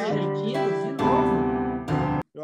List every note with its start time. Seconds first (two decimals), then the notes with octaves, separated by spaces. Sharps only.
0.10 D3 G3 D4
0.54 E4 G4
0.99 D2 C3 E3 G3 B3 D4 F4
1.88 E1 D2 D3 F3 C4 D4 F4